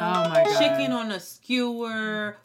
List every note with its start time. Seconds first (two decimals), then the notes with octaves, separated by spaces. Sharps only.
0.14 E5
0.25 B4
0.35 E4
0.45 G#4
0.55 E5